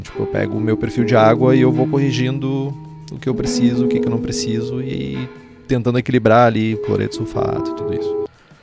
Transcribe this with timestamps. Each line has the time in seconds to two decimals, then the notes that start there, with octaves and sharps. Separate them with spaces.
0.15 G4
0.36 E4
0.56 D#4
0.99 G#3
1.20 D#3
1.42 D#3
3.33 G#3
3.45 B3
3.54 A#3
3.75 G#4
3.96 A#4
4.17 G#4
4.39 G#4
4.59 A#4
4.81 G#4
6.72 G#4
7.13 E4
7.35 G4
7.56 E4
7.78 G#4
7.99 G#4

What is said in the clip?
tipo, eu pego o meu perfil de água e eu vou corrigindo o que eu preciso, o que, que eu não preciso e tentando equilibrar ali cloreto, sulfato e tudo isso.